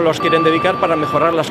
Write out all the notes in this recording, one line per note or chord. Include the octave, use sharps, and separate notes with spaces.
D6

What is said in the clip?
los quieren dedicar para mejorar las